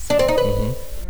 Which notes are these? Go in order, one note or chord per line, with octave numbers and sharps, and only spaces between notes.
D4
C4
D#4
B4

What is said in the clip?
So mm-hmm.